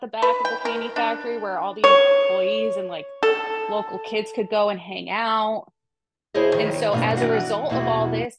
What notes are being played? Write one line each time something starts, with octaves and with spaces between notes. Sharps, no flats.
B4
G5
A#4
D4
C#5
A4
D2 E4 G#4 C5 C#5 D#5
D#3
G2 B2 D#3 A3 A#3 D4
E3 D4 F#4
E2 B2 A#3 E4 F#4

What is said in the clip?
the back of the candy factory where all the employees and like local kids could go and hang out. And so Yikes, as a result of all this,